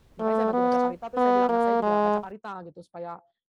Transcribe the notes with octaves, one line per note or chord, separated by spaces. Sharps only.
A3
B3
B3
A#3
G#3